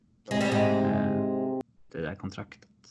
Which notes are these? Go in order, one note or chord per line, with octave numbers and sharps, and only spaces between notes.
C3 G#3
G3
G#2 G#3
C3